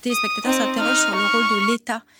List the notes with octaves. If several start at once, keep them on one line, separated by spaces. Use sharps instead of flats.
D#6
C4 D#4
D#4 F6
C#6 F6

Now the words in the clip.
téléspectateurs s'interrogent sur le rôle de l'État